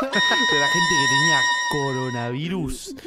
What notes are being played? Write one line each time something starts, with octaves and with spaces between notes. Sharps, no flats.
B5 A#6